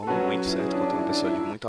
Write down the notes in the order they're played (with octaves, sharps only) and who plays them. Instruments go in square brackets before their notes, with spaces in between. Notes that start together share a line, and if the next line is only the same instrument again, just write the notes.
[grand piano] A4
[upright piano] F#3 C#4 F#4 [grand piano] B4
[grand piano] E4
G#4
C#4
D4
D4
E4
D4
E4
E4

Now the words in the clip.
amo muito, certo? Contra uma pessoa de muito